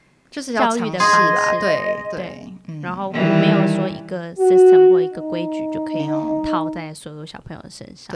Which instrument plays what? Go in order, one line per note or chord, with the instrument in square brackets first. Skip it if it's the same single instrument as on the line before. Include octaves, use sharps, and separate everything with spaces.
[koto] G#4 [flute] D#5 [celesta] C6
[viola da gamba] D#3 E3 G3
[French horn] F#4
D#4